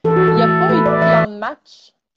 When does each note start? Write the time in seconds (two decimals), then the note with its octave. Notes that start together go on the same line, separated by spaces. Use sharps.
0.04 E3 A4
0.16 F#4
0.28 A4
0.37 A3
0.69 A3 B4
0.86 D5
1.02 E3 E5